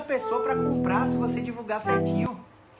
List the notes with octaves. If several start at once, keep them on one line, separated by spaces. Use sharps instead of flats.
A4
E2 B2 B3
G2 E3 B3 G4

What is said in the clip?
pessoa para comprar se você divulgar certinho